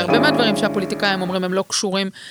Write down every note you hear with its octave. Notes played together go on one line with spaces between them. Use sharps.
G#1 G#3 C#4 D4 E4 D#7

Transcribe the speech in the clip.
הרבה מהדברים שהפוליטיקאים אומרים, הם לא קשורים